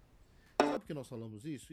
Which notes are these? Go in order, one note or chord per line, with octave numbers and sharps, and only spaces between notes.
D3